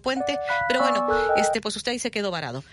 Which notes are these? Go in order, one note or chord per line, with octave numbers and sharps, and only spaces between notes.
D5 F#5
F5 B5 F#6 B6
B3 D5 G#5 C#6 E6
A4 A#4 G#5 E6 F#6
D#5 G5